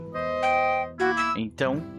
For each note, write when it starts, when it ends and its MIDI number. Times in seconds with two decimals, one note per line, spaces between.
0.15 0.90 72
0.15 0.90 75
0.43 0.82 79
1.00 1.31 58
1.00 1.31 64
1.00 1.11 66
1.17 1.32 88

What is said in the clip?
Então,